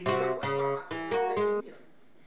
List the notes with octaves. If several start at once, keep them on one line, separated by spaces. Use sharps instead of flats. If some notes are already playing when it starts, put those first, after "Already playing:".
C3 F#4
C#3
E3
A#3 F#4
G#3